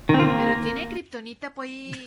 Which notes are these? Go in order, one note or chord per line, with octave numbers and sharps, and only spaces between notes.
D#3
C4
F4
A#3